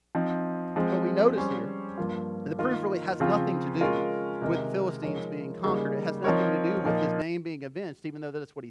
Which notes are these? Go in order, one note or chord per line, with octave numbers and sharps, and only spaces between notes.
F3 C4 D#4
F3 G#3 C4
G3 C#4 G#4 C5
G2 F3 A#3 F4
D#3 A#3 F4 A#4
C#3 F3 C4 F4
G#3 C#4 F4 A#4
C3 D#3 G#3 D#4 A#4
F3 G#3 D#4 A#4 C#5
C#3 G3 A#3 D#4 G#4
F3 C4 D#4 A#4 C#5
A#2 F3 A#3 D#4